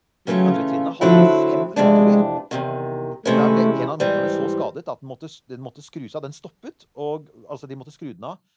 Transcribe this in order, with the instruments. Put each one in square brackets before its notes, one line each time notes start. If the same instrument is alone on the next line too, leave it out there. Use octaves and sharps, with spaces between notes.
[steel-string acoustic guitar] C#3 E3 A3 C#4 F4 [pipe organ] F#3
[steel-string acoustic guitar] D3 F#3 A3 C4 E4 [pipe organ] F3
[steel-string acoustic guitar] F2 C3 E3 A3 D4 [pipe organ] G#3
[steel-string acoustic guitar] E2 C3 D#3
[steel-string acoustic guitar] C3 E3 G#3 C#4 E4 [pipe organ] A3
[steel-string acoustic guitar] G#2 E3 G3 C4